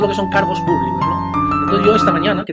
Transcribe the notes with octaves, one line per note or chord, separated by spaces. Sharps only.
F#2 A5
E3 A5
F#2 A#5
F#2 C6
D3 D6
E6
F3 D#6
E6
E6
D3 D#6